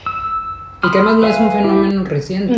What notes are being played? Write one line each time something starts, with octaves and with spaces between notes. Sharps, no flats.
E6
B5 C6 D#6 F6
B4 E5 F5 G#5
E4 G4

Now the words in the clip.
Y que además no es un fenómeno reciente.